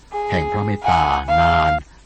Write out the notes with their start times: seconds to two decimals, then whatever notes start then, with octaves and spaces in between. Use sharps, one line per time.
0.13 G#4
0.83 F#5 G#5
1.28 F5